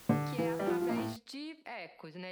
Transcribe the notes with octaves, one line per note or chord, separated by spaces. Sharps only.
D3
E3
G3
F3
F3
A#2
A2